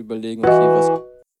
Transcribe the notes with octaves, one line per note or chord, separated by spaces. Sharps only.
E3 F#4 B4 D#5